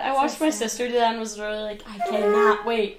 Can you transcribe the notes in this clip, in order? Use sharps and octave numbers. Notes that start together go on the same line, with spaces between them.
F5
G4
D#5
G#4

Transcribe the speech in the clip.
I watched my sad. sister do that and was literally like, I cannot wait,